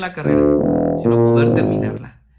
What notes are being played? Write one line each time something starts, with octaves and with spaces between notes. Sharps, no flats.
D2
E1
A#2
G#1